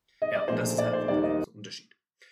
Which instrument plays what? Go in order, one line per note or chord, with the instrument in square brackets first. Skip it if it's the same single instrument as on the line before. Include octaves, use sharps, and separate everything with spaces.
[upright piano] D#5
D5
A#1 A#2 A3 C5
D5
C5
D#2 D#3 G3 A#3 D5
D#5